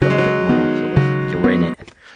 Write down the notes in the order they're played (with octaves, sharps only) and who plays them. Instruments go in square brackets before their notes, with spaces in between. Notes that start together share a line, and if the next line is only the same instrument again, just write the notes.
[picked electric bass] C#3 [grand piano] F#3
[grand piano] G#3
F#3
[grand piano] D#3 [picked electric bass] B3
[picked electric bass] C#3 [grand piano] F#3
[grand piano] F#3 [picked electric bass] B3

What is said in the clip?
got a bit more sort of you're in it.